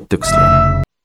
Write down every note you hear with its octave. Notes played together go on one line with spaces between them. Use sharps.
F1 C#3 E5